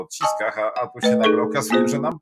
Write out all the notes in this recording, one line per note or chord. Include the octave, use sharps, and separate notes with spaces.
D#5 G#5 A5 C#6 D#6 E6
F#5
A3 B4 D#5
D#4 G#4 A4 C#6
A#3 B3 F4 G#4 C5